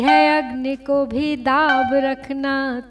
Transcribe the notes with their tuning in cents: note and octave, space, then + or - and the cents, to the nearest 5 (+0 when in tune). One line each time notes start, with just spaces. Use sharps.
G5 -20
G5 -30